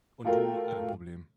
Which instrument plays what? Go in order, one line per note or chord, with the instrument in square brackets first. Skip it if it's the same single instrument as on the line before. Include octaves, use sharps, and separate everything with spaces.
[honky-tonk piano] A3 F4 F#4 A4 A#4 G5